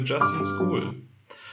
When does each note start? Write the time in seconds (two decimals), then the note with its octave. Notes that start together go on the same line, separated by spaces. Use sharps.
0.20 G2 D6 F6
0.40 G2
0.60 G2